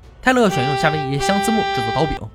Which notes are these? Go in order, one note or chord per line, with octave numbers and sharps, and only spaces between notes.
G4
G4